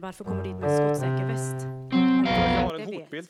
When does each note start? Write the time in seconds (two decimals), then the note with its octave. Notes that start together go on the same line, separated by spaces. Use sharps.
0.24 F#2
0.60 D3
0.99 C3
1.92 F#3 C4
2.26 B1 F2 B3 F5